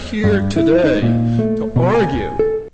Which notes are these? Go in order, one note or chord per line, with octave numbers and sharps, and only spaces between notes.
G2
E4
D#4
A#2
A3
B2
G#5
A4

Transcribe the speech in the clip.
here today to argue